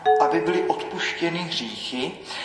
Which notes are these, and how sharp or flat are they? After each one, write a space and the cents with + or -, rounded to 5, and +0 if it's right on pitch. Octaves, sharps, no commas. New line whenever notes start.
A4 -35 F#5 +0